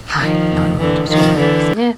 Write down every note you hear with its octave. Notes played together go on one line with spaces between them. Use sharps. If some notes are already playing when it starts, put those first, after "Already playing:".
D#3 F3
D3 E3
D#3 F3
D3 E3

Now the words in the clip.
はい。なるほど、そうなんですね。